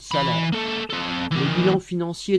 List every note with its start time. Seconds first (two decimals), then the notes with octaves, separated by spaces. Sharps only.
0.11 E3 B5
0.52 A#3 A4
0.90 C4 A4
1.31 E3 A#3